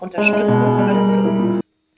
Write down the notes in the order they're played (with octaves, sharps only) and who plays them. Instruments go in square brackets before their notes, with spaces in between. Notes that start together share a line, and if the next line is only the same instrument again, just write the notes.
[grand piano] G#3
G#3
B2
G#4
G3
A#4
A#4
E4
A#2